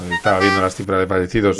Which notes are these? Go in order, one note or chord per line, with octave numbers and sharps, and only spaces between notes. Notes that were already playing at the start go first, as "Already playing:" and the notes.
A#5
F#5
G4